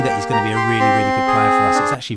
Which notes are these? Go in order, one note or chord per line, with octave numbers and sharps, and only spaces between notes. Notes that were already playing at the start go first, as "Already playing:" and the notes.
Already playing: A#3 G4
G5
G4 A#5
C6
C4 C6
G#4
D4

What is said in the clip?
that he's going to be a really, really good player for us. It's actually